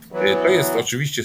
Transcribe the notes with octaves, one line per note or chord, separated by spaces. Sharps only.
E3 F#3 B3